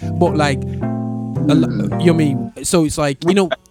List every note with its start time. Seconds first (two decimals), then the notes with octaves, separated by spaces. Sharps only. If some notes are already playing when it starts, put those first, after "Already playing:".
Already playing: G2 E3 A#3
0.26 F2 C3 G3
0.81 A#2 A3 C4
1.36 D2 C3 E3
1.92 A#2 G3 A#3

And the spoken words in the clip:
but like, lo- Mm. you know I mean. So it's like you know,